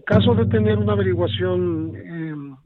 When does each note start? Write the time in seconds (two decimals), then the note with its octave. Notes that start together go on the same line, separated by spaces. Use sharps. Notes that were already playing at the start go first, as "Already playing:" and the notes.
0.12 G2 A#2 F#3 G3